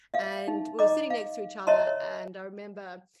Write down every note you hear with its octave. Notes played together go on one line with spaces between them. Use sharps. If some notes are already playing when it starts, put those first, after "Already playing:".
E5 F5
D#4
D#5 A#5 D6
F5
C#5 D#5 E5 A5 A#5 C6
C#5